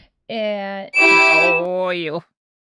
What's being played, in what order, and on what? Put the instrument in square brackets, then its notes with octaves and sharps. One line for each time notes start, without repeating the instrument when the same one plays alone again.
[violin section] E4 G4 D7 [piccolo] E7